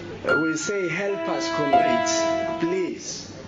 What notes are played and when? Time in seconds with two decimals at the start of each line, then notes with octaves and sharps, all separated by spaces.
0.29 F6
1.10 E4
1.73 F5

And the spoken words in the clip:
Uh, we say, help us, comrades, please